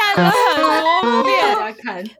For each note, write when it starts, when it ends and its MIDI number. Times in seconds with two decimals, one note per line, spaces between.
0.17 0.30 53
0.34 0.52 71
0.57 0.80 63
0.86 0.99 83
1.03 1.21 58
1.25 1.39 72
1.42 1.54 68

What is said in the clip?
看了很多遍，看，